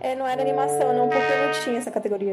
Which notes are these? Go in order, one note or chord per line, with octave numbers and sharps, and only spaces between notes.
D3
D#4